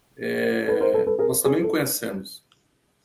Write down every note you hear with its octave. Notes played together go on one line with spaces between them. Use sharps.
A4 B4
A#4 C5
A4 B4
A4 B4
G#4 A#4
G#4
A4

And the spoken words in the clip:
é, nós também conhecemos.